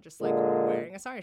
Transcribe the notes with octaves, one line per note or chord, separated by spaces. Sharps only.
A#2 D3 G#3